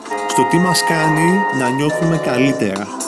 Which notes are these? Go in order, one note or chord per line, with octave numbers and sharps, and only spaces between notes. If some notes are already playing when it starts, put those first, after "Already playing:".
G#2 G#4 F5 A#5
D2 B2 D3 E3 D5 D#5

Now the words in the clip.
Στο τι μας κάνει να νιώθουμε καλύτερα